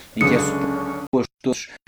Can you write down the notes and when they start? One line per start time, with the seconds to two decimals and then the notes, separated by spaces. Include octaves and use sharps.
0.21 C#2 D3 F#3 G#3 C#4 D4 D#6 C#7